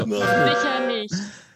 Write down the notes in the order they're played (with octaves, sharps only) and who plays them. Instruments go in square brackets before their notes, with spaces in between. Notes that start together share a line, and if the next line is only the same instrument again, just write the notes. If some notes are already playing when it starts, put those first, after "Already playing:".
[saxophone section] F#3 G3 A#3 [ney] B4 [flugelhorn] F5 [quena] G6
[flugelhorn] G4 [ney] C5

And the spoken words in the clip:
Noch nicht. Sicher nicht.